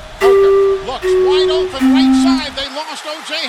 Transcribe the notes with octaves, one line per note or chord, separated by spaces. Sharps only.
G4
F#4
C4